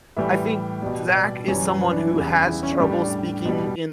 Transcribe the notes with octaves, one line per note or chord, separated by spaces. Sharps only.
A2 E3 G3 E5
B2 G3
D5
F#2 E3 G3 C#5
B4
D4
E4
E2 C#3 E3 G3
E4
C#4
D4
A2 G3 C#4
D4
D4
B2 G3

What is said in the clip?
i think zach is someone who has trouble speaking in